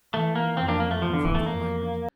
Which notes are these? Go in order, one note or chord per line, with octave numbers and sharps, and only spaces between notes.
E3 A3
A#3
F2 C4
A#3 D4
A#3
A3
E2 F3
D3
E3
A3
F2 A#3